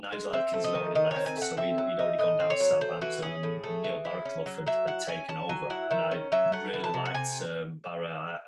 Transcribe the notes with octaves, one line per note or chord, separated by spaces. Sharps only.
G#3
C4 E5
A3
D#5
D#3
D#3 D#5
C#5
C4
G#5
A3
F#5
C4 E5
F#3
D#4
A2 D#5
C4
C#5
F#3
A3 C5
E3 F#4
C#4 G#4
A2
A3
E3
E4
C#4
F#3
F#3 E5
E4 F#5
C#4 G#5
C#4 A5
F#3 G#5
E4 F#5
D#3 E5
C#4
F#3 E5
A3 F#5
E3
A5
C3
F#5
C3 G#5